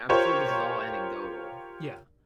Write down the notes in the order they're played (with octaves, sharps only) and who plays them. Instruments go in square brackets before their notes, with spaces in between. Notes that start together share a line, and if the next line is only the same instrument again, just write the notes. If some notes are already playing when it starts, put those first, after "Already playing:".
[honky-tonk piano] F4 G4 A#4 C5 C#5